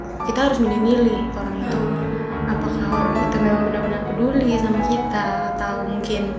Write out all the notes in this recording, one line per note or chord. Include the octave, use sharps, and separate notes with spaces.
F#3 A5 D6
F#3
F#5 B5
F#2
F#3 F#5 B5
F#2
F#2
A3
D2
D3
A3 A5 D6
E5 A5
D3
E5
A3
E5
B3 E5
F#5
B3
B2
E5 A5
B3 E5
F#5
B3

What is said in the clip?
kita harus milih-milih orang itu. Hmm. apakah orang itu memang benar-benar peduli sama kita atau mungkin